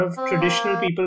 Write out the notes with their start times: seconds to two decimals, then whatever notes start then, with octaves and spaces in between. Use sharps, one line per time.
0.17 C4
0.40 A#3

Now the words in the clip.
of traditional people